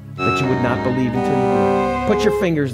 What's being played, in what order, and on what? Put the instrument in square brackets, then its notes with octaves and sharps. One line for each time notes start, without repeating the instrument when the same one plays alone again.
[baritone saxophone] F#2 [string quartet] E6
[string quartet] G#3 D#4
[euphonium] G3 [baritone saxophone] B3
[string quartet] C5
[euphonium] G#4